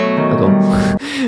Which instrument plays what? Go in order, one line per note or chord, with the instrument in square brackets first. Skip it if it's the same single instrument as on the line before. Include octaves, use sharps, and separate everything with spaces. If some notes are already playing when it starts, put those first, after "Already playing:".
Already playing: [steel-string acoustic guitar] B2 F#3 A3
[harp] D#3
G3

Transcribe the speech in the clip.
Attends.